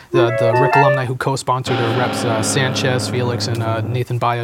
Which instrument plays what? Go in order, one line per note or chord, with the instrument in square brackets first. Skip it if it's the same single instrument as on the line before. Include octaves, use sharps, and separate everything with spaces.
[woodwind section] F4
C#5 E5
F#4 D#5 A5
F5 G5 A5 A#5
D5
[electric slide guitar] G#2 A3 C4 C#4 G4 G5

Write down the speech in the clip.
The the RIC alumni who co-sponsored are Reps uh, Sanchez, Felix, and uh, Nathan Biah,